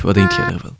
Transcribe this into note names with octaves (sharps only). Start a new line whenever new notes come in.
F4